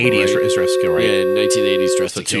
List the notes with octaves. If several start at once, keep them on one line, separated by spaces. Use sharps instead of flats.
F#4 C5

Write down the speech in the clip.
Eighties right? is Rescue, right? Yeah, 1980s Dress to two Kill.